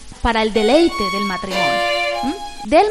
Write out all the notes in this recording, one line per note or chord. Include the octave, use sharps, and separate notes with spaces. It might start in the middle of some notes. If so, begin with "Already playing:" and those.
F#5
C#6
F4 D5
G#5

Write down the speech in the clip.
para el deleite del matrimonio. Del